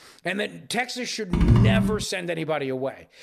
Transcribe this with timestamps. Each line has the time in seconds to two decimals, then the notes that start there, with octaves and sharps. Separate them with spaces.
1.33 F3
1.41 D4
1.48 A#2
1.56 G3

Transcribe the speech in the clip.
And that Texas should never send anybody away.